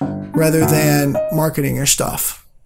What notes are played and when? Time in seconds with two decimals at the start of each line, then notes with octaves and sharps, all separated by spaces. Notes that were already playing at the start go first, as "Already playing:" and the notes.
0.01 G1
0.34 D4
0.61 D2
1.14 D#5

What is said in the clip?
rather than marketing your stuff.